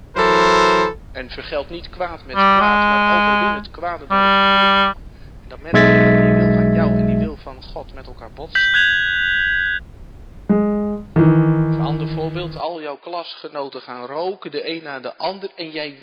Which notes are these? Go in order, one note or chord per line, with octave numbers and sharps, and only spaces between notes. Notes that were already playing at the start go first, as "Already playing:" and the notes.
E3 F#3 E4 A4 A#4 C5
G3
G#3
G3
B1 G#3 E5 G#6 A6 B6
G6 B6 F#7
F#6 G#6 F7 F#7
G#3
D#3 E3